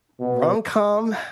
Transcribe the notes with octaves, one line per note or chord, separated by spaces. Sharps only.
B2